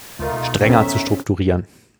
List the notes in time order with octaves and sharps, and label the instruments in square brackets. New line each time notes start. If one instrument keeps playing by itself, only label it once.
[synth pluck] C#2 A#4 [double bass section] B2 B3 [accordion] A3 D#4 F4
[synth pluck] B1 F2 C4 [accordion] D#3 E5 [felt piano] C#4 A4 C5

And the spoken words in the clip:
strenger zu strukturieren.